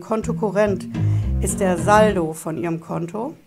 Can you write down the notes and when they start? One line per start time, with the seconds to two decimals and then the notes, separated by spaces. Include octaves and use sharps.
0.23 E3
0.66 A#2
0.94 G#1
1.22 C2
1.49 F#1
1.78 E1
1.96 F#3
2.09 E4